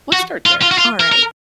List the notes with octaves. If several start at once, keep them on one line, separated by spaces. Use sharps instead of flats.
F#4
F4
F4
F#4
F4
A#4
A#4